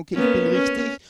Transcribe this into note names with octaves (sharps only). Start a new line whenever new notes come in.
A#3 B3 C#4
C#4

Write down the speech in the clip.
okay, ich bin richtig